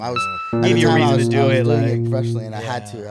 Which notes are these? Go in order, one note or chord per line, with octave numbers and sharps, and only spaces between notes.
E6
A#2